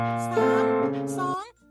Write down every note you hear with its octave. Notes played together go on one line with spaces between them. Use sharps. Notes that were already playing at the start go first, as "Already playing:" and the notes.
Already playing: A#2
A3 C4 A4
C#3